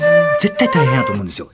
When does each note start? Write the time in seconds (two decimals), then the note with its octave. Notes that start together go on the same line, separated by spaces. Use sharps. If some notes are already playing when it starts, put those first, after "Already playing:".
Already playing: D5
0.54 D5
0.64 C5
0.74 A#4
0.84 C5